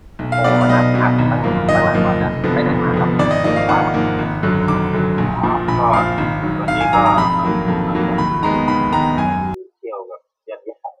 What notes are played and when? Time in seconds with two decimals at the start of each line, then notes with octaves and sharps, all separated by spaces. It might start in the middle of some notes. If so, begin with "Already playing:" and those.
0.19 B1
0.32 F5
0.44 B2 F#3 B3 D5
0.61 F5
0.69 B1 D#5
0.94 B2 F#3 B3
1.19 G#1
1.43 F#2 F3 A#3
1.69 G#1 D#5
1.94 F#2 F3 A#3
2.19 F1
2.44 F2 D3 F3 B3
2.69 F1
2.94 F2 D3 F3 B3
3.19 G#1 D5
3.31 D#5
3.43 G#2 F3 A#3 D#5
3.56 F5
3.68 G#1 F#5
3.94 G#2 F3 A#3
4.19 G#1
4.43 F#2 D3 F#3
4.68 G#1 D6
4.93 F#2 D3 F#3
5.18 A#1
5.43 A#2 F3
5.68 A#1 B5
5.93 A#2 F3 F5
6.18 G#1
6.43 G#2 F#3
6.68 G#1 F5
6.81 G#5
6.93 G#2 F#3 A#5
7.06 A#5
7.18 F2 B5
7.42 D#3 F#3 A#3
7.68 F2
7.93 D#3 F#3 A#3
8.18 D#2 B5
8.42 D#3 G#3 B3 A#5
8.68 D#2 B5
8.92 D#3 G#3 B3 A#5
9.17 F#2 G#5